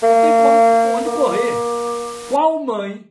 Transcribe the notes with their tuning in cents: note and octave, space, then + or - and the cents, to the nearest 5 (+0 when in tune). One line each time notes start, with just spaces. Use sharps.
A#3 -30
A#3 +25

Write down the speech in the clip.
Não tem como, onde correr. Qual mãe